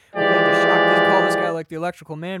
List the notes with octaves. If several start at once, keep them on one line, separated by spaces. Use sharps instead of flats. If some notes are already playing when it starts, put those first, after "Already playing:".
E3 F3 G#3 G4 D5